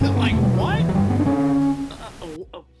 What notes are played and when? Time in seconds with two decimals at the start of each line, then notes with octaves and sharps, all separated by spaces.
0.01 G2 D3 C#4
0.16 B3
0.31 E2 A3
0.36 B2
0.42 G3
0.53 F#3
0.63 E2 D3
0.73 D3
0.79 E3
0.89 F#3
0.94 G2 D3 G3
1.10 B3
1.19 D4
1.25 D3 C#4